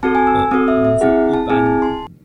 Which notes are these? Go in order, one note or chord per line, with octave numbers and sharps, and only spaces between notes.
C4 F#4 A4 A5
G#5
E6
E6
C4 F#4 A4 D#6
E5
E5
C4 E4 G#4 F#5
A5
C4 E4 G#4 G#5
A5
C6